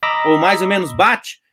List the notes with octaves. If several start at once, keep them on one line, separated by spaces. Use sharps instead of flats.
D#5 A#5 B5 D6 E6 A#6